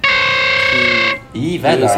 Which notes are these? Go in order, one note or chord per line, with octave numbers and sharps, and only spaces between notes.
C5 C#5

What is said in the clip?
de, Ih, de verdade.